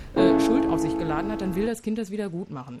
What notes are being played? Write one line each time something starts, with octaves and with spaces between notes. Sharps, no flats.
C#3 E3 A3